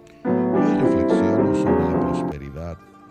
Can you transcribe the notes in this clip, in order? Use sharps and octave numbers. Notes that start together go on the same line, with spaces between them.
A2 F#3 B3
E3 G3 B3 D4 G4
G3 C4 E4
F#3 A#3 C#4 E4 A4
C3 D#3 G3 C4
E2 C#3 F#3
D2 C3 F3